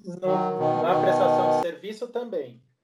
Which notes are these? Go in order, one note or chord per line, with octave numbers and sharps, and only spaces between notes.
D#3 F#3
B2 D#3
B2 D#3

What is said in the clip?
No, na prestação de serviço também.